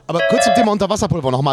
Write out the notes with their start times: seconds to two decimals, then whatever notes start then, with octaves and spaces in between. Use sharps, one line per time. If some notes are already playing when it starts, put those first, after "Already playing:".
0.19 C#5 E5
0.37 D5 F5